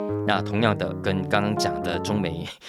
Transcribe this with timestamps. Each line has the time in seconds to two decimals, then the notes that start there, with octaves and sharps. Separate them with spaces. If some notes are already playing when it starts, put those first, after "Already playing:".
Already playing: G#3 D#4
0.09 G#2
0.35 G#2
0.59 D#3
0.83 F#2
1.07 D3
1.33 F3
1.57 G#3 F4
1.82 F#2
1.94 A4
2.07 D3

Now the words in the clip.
那同样的，跟刚刚讲的中美